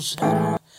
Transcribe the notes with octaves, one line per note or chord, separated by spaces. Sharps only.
A1 A2 E3 G#3 G5